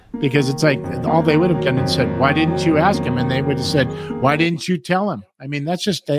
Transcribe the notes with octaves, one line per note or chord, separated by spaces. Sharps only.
A#3
D#3
F#3
F2
A#3
D#3
F#3
F2
A#3
D#3
F#3
F2
A#3
D#3
F#3
F2
G#4
A#3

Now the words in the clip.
because it's like all they would have done and said, "Why didn't you ask him?" And they would have said, "Why didn't you tell him?" I mean, that's just the